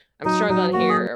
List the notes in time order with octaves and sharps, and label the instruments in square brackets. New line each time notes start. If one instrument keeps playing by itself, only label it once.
[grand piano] F#3 [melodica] D#4
[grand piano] F#3 [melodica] D#4
[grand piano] A#3 [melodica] F#4
[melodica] G#4